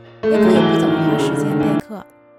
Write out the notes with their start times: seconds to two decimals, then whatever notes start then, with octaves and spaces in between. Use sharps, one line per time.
0.23 A3
0.35 G#3
0.45 F#3
0.56 E3
0.87 D#3
0.98 D#3
1.08 D3
1.18 C#3
1.34 D3
1.50 D#3
1.60 E3